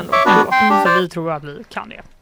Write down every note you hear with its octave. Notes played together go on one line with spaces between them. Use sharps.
C#5 E5 D6
B3 D4 F#4 B4
G5 C6
D4 G4
C5 D5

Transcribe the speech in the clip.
ändå. ändå. Mm. För vi tror att vi kan det.